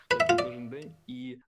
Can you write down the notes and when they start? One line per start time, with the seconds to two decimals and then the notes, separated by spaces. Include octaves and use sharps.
0.11 B4
0.20 E5
0.29 F4
0.39 D5